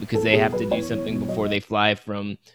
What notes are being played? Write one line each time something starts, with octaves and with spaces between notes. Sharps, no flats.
E2 A4
B2 G#4
F#3 B4
E2 C#5
E2
B2
F#3 D#5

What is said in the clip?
because they have to do something before they fly from